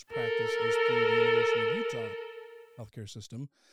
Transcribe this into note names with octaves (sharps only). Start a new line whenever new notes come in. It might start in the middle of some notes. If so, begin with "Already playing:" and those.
A4 A#4